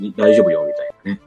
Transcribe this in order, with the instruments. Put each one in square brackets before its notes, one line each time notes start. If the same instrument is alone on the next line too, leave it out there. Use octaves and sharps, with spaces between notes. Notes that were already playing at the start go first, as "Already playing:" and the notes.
[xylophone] D5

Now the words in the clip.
大丈夫よ、みたいなね。